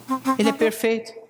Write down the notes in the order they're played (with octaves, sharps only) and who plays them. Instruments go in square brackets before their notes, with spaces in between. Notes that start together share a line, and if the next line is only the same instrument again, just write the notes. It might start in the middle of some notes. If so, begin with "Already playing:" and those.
[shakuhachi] C4
C4
C#4
D#4